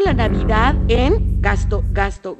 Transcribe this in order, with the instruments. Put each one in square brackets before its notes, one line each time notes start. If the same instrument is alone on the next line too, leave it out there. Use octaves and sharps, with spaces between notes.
[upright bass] F#1 C2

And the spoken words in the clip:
la Navidad en gasto, gasto,